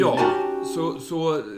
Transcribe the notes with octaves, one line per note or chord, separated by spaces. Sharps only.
C#4 D#4 F#4 G4 G#5 A5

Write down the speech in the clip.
Ja, så, så